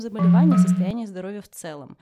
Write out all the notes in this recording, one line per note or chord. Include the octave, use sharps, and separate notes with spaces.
F3
F#3